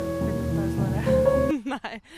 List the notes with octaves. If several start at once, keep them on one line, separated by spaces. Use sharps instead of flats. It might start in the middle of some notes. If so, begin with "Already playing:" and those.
Already playing: E1 E3 C#5
D#2
E3
D2
D2 C5
C#5
C3